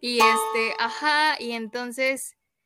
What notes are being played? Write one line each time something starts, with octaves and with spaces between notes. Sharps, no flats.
A4 A5 C#6 D#6